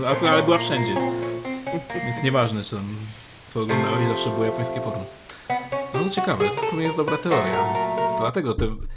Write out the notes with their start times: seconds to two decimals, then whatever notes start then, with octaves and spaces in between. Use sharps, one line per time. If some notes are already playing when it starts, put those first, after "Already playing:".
0.09 A#2 F3 A3 C4
0.25 C4
0.32 C#4
0.54 A#3
0.77 A#3
0.96 C#4
1.00 C4
1.22 C#4
1.45 C4
1.67 C#4
1.90 A#3
3.69 C3 F3 A3
5.50 B3
5.72 C#4
5.94 G4
6.17 F#4
6.40 G#4
6.57 A#4
6.62 A4
6.85 A#4
7.08 B4
7.30 A#2 F#3 A3 C5
7.53 A#4
7.75 A#4
7.98 A#4